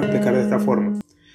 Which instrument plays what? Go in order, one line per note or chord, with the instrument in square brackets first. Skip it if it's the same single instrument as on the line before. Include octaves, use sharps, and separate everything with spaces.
[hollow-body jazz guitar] G#3